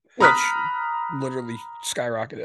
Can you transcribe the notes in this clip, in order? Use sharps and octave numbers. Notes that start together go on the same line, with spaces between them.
A#5 B5 D#6 F6 F#6 B6